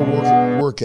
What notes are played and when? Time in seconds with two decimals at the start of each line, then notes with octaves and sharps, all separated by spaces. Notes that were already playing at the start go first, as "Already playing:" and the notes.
Already playing: B2 G#3 D4
0.21 B3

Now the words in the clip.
work, work